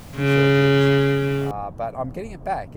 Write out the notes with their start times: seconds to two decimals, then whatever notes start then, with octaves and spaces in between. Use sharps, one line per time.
0.16 C#3